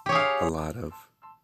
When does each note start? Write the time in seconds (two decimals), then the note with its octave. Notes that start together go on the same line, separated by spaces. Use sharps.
0.06 G4
0.09 C#5
0.12 G#4
0.15 F5